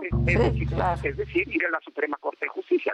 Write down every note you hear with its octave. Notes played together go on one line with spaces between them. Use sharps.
C#2 A#2